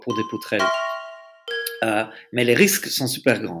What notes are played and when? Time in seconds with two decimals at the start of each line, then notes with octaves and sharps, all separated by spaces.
0.10 C6
0.59 E5 G5 C6 C#6 F6 A#6
0.74 F7
1.48 A#4 G#6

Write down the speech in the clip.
pour des poutrelles. Euh, mais les risques sont super grands.